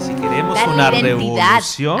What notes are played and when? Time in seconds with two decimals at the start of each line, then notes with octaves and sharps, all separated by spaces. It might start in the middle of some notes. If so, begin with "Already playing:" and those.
Already playing: C#3 F#3 C4
0.22 A4
0.60 A#4